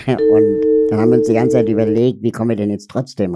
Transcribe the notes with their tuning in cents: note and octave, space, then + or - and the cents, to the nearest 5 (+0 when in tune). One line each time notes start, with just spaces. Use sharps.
D#4 +0 A4 +25